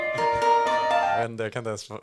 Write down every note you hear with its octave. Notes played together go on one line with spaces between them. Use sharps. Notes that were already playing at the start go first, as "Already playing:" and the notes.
Already playing: F4 D5 D#5
A#4
A#4
D5 D#5
D#5
F5 A5
G5